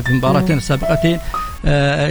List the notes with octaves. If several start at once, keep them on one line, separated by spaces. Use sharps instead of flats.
A6
F#3
C#7
E5
D#6